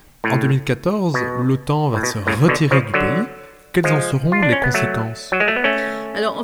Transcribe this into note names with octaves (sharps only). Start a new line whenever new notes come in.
A2
B2
A2
B2
A2 C#3
B2 D3
C#3 F3
D3 F#3
F3 G#3
F4
D4
C#4
B3
F#3 A3
F#3
G#3
A3
B3
A3 C#4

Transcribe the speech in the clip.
En 2014, l'OTAN va se retirer du pays. Quelles en seront les conséquences? Alors en